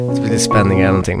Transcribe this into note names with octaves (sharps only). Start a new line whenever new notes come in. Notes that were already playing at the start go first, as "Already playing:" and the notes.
Already playing: B2
C#4
A#3
A#2 C#6
C#4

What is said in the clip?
Typ lite spänningar eller någonting.